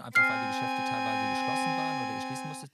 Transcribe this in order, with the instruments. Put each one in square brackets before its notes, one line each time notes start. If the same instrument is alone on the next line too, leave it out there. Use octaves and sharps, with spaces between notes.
[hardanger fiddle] C4 G#5 [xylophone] F6 C7